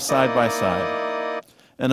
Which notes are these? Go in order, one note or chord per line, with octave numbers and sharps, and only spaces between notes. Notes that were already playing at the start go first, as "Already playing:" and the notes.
A#3 D#4 E4 D5 D#5 D#6